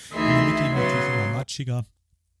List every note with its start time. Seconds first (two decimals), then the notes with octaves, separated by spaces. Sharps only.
0.12 D2 E3 D#4 G#4 E5 C6
0.72 C#3 F#3 B3 C6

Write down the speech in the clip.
in der Mitte natürlich immer matschiger.